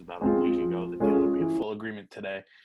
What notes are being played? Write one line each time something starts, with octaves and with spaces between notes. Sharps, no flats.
G#3 C4 F4
F3
G#3 C#4 F4 A4
E3